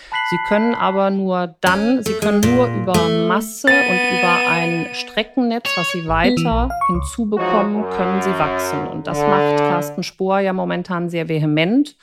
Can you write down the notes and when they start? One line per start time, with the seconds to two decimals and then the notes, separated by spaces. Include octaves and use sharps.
0.12 A5 B5 F#6 B6 C7 F#7
1.66 C#4
2.06 A3
2.22 G#3
2.43 A#2
2.94 A3
3.67 B3 A6 D#7
5.66 C#5
6.09 G#1
6.24 B3
6.37 E3
6.51 A#1
6.70 F5
6.81 C#6
6.95 C#2
7.37 F3 F#3 G#3 D#4 F#4
7.73 F#2
9.06 D3